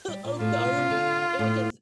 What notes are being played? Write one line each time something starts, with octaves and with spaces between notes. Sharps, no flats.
G3
A#2
A2 F4
A#2
C3
C3
D3
A2